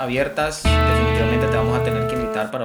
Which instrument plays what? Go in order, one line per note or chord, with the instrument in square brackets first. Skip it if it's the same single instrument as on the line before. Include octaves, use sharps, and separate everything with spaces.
[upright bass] D#2 B2 [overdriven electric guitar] A3